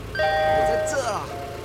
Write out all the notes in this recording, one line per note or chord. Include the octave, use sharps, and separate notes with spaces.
D#5 G5 G6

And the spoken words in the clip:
我在这啦！